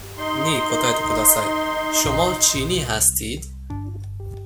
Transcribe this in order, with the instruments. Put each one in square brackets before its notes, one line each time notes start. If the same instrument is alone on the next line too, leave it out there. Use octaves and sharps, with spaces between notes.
[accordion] D#4 C6